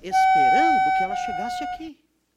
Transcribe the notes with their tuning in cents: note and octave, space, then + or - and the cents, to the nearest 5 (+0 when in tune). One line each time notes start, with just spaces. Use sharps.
F#5 +45
F#5 -35